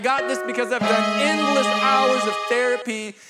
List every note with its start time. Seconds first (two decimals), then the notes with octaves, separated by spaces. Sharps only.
0.18 F#4 D#5
0.81 G#3 A3 G#4 D#5 E5
1.41 D6